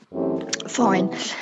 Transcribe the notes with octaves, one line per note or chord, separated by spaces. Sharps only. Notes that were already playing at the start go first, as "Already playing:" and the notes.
F#2 E3 A3 C4 G4
C3 E3 B3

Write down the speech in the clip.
fine.